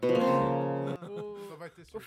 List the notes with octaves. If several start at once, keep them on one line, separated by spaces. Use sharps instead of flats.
B2
F3
A#3
C4
C#3